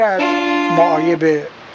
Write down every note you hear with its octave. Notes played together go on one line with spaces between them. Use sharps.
D4 F4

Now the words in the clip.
از معایب